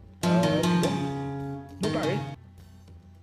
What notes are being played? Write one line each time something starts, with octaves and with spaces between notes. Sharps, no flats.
F3
D#3
F3
C#3
D#3
C#3